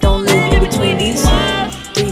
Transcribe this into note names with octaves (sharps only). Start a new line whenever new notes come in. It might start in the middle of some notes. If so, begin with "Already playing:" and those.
F#3 G3 A#3 D4 F4 F#4
G4 A#4
C#3 G#3 A#3 C4 A4
B3 D4 A4 C#5
G#3 B3 D4 F4 D#5 F5
B3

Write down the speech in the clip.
don't live in between these. Three